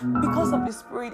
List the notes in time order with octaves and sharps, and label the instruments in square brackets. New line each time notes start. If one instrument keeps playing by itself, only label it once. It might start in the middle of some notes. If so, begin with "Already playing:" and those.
Already playing: [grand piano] B2
E1 E6
C#6
E2
F#5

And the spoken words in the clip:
because of the Spirit.